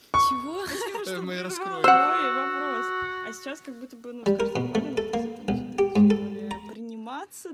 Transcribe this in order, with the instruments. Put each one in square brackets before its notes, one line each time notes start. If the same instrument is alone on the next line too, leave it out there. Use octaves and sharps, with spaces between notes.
[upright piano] C#6
[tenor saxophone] F#4 [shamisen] C5 F#5 [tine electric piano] E6
[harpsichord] G3
A#4
B2
A3
A4
A#3
B1
G4
G#2
A4
A#5